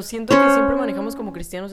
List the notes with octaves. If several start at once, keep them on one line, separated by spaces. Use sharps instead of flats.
C#4 C5 C#5